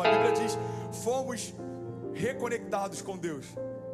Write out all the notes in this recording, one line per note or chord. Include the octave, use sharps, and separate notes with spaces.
A3 E4 G#4 A4 F5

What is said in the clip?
A Bíblia diz: fomos reconectados com Deus